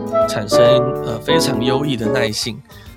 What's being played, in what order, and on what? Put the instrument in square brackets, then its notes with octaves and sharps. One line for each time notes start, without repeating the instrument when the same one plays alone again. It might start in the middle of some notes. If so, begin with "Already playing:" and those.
Already playing: [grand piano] A2 G#3 B3
[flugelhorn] E5
[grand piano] D3 A3 D4 F#4 [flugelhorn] D5
[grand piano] B2 G#3 C#4 E4 [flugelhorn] B4
[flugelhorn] G#4
[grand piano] G#3 D4 G#4 C#5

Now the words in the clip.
产生呃非常优异的耐性。